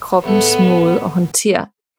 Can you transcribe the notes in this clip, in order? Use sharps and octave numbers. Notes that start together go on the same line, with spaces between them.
E2 A2 B3 A4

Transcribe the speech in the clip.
kroppens måde at håndtere